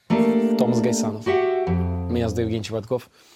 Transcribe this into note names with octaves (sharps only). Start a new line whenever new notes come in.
A3 A#3 D4 G4 A4
F#4 G4 E5 F#5
F2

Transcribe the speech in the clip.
Томас Гайсанов, меня зовут Евгений Чеботков,